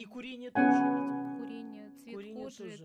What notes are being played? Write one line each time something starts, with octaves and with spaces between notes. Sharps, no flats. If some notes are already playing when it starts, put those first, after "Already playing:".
B3 C#4 F#5 G#5